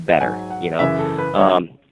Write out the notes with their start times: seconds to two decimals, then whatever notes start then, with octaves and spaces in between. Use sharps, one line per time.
0.13 F#5
0.21 G#2 F#3 G#5
0.50 F#5
0.79 F#2 C#3 E3 E5
0.99 A4
1.18 B4
1.37 D3 F#3 C#5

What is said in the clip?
better you know? Um